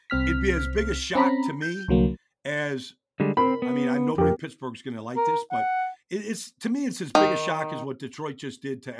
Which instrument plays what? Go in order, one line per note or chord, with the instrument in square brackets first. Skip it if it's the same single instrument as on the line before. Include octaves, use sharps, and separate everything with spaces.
[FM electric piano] C2 C4 F6 B6
C4 C#4 A#5 B5
G6
C2 D3 F#3 A#3
[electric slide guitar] D3 G3 G#3
[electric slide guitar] C4 [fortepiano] A#4 B5
[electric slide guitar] B3
[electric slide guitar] F2 [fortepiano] G4 A#4
[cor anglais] A#4
F#5
[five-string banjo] D#3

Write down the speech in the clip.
it'd be as big a shock to me as I mean I nobody in Pittsburgh's going to like this, but it, it's to me it's as big a shock as what Detroit just did to